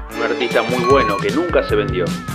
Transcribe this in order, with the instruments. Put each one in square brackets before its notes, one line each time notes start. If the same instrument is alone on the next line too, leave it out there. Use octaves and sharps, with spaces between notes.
[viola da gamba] D4 G#4 A4
[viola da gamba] G3 [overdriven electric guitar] G5
[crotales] C#6